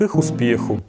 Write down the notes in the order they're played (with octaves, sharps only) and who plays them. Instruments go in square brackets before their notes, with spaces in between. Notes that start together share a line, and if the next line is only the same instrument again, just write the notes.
[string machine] A#2 F3 A3 C4 [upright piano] D#3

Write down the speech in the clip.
их успеху.